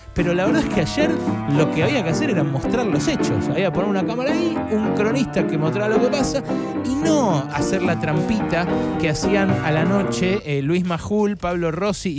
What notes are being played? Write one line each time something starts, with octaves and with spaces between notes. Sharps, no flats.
D2
C#3 E3 A3
G#2
F3 G#3 B3
A2
F#3 B3 D4
C2
A#2 G3
E3
G3 C4
D2
D3 F3 A3
D3
G3 A#3
E3
A3 C4 D#4
F2
C#3 F#3 A#3
D3
F3 G#3
B2
G#3 C4 F4 G#4
D#3
G3 C4 E4
G2
D#3 G#3
D3
F3 A#3 D4
A2
F#3 B3
D#2
D#3 G3 B3 D#4
D#3
G#3 C4 D#4 F#4
C2
B2 G#3
A#2